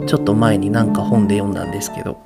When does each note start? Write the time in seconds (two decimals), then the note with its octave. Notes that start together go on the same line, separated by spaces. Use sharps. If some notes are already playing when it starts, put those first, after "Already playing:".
Already playing: D3
0.20 D4
0.45 D3
0.71 G#3
0.97 G#3
1.24 D4
1.49 G#4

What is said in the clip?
ちょっと前になんか本で読んだんですけど。